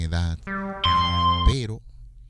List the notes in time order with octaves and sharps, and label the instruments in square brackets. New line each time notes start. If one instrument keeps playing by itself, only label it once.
[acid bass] G3
[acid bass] F2 [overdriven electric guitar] C6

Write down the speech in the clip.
edad, pero